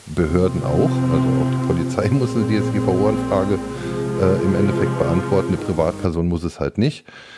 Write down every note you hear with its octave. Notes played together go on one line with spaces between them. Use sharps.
F2 C3 F3 C4
A#1 A#2 G#3 C4
C3 F3 G#3
G1 G2 D#3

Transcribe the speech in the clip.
Behörden auch. Also auch die Polizei muss eine DSGVO-Anfrage äh, im Endeffekt beantworten. Eine Privatperson muss es halt nicht.